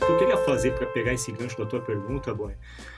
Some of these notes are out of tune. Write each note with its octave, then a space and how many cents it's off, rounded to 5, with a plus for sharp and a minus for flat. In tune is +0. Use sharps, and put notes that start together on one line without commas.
A4 +0 C5 -10